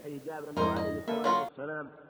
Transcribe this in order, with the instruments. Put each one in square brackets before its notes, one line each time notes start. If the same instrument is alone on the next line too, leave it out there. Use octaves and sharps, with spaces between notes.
[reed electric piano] F2 G#2 E4 [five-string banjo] D#4 A#4 C5
[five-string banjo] D#5
[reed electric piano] A#3 A4 B4 [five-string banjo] E5
[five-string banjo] F#3 F4 F#4